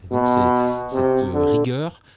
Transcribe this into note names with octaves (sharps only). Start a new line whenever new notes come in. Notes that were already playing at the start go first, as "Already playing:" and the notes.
B2
C3
D3